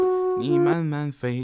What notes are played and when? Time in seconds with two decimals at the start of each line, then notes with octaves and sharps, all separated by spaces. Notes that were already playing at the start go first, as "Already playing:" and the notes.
Already playing: F#4
0.48 F4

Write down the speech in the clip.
你慢慢飞。